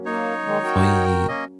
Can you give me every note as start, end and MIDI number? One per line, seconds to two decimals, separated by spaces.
0.05 0.34 58
0.05 1.05 63
0.05 1.05 73
0.44 0.58 51
0.44 0.58 56
0.63 1.26 66
0.63 1.26 70
0.63 1.26 79
1.28 1.44 58
1.28 1.44 61
1.28 1.44 75